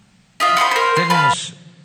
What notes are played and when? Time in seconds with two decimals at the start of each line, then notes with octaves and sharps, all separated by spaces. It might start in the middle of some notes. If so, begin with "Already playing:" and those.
0.40 F4 D#5 E5
0.57 F#4 C5 D#5 B5
0.71 A#4 C5
0.97 C6
1.10 B4 F5 A5